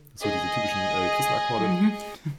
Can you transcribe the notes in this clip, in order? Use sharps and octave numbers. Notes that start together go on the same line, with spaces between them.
G#4 D#5